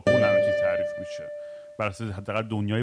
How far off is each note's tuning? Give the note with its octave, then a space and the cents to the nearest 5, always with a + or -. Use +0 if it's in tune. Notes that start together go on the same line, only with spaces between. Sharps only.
D5 +10